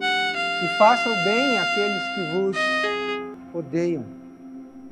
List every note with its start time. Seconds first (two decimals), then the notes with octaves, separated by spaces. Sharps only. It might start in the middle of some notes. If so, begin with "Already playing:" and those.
Already playing: F#5
0.37 F5
2.55 D#5
2.84 G#4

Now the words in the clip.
e faça o bem àqueles que vos odeiam.